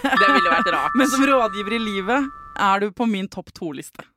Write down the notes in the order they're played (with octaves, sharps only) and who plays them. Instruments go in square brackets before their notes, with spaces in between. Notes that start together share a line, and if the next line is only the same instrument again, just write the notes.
[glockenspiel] D6 E6 A6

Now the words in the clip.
Det ville vært rart. men som rådgiver i livet er du på min topp to-liste.